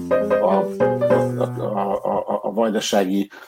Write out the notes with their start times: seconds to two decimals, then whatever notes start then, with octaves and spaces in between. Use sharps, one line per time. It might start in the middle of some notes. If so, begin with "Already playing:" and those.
Already playing: F2
0.11 C5 D#5
0.20 G#3
0.30 C5 D#5
0.50 G3 B4 D5
0.80 B2 G#4 C5
1.01 D5
1.10 B2 G#4 C5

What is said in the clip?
A, a, a, a, a vajdasági